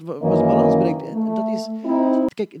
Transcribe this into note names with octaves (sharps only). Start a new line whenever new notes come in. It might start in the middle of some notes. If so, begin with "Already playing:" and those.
F#2 D#3 E3 A#3 C#4 D#5
A3
C4 D#4 E4